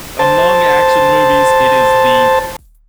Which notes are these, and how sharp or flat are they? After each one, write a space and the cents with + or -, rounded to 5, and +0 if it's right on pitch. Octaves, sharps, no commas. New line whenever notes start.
C5 +0 A5 +0